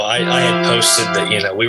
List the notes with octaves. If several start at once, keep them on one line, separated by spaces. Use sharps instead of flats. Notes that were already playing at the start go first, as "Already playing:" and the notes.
F3 E4 G4 F5
F3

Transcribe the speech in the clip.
I, I, had posted that you know we